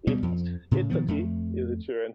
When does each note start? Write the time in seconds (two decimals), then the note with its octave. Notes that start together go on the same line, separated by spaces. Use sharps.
0.07 D2 B2 G3
0.23 F2 F3
0.71 A2 C#3
0.90 A#2 D#3 F3 B3
1.08 F2 A3